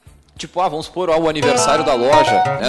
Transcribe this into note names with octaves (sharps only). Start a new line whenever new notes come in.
B3
A3
C4
D#4
F#5
C#3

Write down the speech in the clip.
Tipo, ah, vamos supor o aniversário da loja, né?